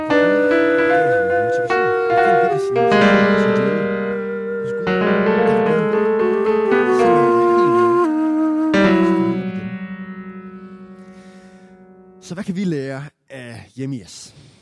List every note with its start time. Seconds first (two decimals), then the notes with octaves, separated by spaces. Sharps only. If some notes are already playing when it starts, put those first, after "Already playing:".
Already playing: D#4
0.10 D4 B4
0.51 E4
0.78 E4
0.90 F4
1.30 F4
1.69 F#4 A#4
2.10 F4
2.17 F#4
2.25 F4
2.49 G#4
2.53 G4
2.76 A#3
2.92 G#3
3.01 G3
3.29 A#4
3.33 A4
3.67 A#4
4.87 F#3
5.01 G#3
5.07 G3
5.26 A3
5.38 A#3
5.46 A3
5.66 G#3 A#4
5.79 A4
5.92 A3 G#4
6.06 A4
6.19 A3 F#4
6.33 G4
6.45 A3 G#4 A4
6.66 G4
6.71 B3
6.86 F#4
6.99 A#3
7.06 F4
8.05 D#4
8.74 G3
8.84 F#3 E4